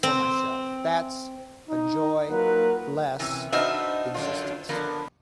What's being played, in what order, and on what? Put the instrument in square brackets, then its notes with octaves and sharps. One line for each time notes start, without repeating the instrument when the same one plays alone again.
[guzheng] C4
[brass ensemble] D#4
F#3 A#3 F4 A#4 B4 F#5
[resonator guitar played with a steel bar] C3 E3 C#4
[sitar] D4 D#4 [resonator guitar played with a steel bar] F#4 B4 E5 [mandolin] C5 D#5 F6
[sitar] F#2 D3 F4
[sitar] D3 [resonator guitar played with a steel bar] F3 B3 A#4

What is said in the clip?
for myself. That's a joyless existence.